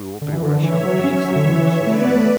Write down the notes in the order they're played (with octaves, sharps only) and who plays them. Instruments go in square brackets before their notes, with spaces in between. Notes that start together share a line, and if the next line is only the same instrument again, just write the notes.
[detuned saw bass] D3
E3
D3
[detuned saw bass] E3 [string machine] C#5 E5
[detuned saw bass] F#3
C#4
F#3
D3
E3
[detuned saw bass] A3 [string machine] B4 D5
[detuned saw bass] B3
A3